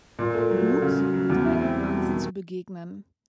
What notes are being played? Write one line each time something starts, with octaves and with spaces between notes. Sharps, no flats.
A#2
A3
F#3
A3
C#3
F#3
F#3
E2
E4
C4
G3
B2
D#3